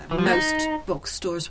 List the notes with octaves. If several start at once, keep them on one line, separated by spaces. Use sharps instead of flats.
E3
F3
A#3
D#4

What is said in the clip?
most bookstores